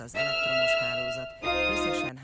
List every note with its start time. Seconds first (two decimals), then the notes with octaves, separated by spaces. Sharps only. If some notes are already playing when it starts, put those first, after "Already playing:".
0.15 E5 F6
1.44 C#2 D#4 F4 C5 F5 D#6